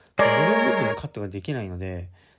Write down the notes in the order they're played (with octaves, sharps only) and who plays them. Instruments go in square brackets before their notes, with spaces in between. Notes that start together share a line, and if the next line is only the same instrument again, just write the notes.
[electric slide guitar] G#3 [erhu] A#4 [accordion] C#5 [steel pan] D5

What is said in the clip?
その部分部分のカットができないので、